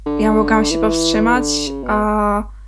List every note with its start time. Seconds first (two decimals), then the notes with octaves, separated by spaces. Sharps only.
0.06 D3
0.71 E3
1.35 D3
1.68 C#3
1.83 B2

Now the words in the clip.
ja mogłam się powstrzymać, a